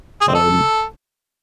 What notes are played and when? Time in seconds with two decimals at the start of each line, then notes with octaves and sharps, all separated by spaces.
0.22 G#4
0.28 C4
0.35 A4